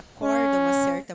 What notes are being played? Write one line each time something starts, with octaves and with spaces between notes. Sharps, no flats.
C#4